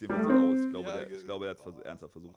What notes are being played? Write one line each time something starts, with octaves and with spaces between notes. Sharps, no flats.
G3
A3
D#3
C4